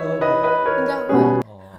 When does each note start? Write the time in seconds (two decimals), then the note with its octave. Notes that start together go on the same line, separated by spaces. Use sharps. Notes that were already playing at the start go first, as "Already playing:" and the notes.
Already playing: E3 D#4 C#5 E5
0.21 B4 D#5
0.43 B4 D#5
0.66 A#4 C#5
1.09 B2 G3 C#4 G#4 B4